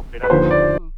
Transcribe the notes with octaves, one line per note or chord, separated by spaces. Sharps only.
B4
D#2 D3 F3 C5
D5